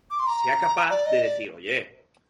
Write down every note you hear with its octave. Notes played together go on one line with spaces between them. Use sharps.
D6
C6
A#5
D5
D#5
D5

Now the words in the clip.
sea capaz de decir, oye,